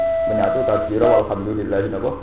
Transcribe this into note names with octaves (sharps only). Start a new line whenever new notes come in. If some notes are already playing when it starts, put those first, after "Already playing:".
Already playing: E5
E5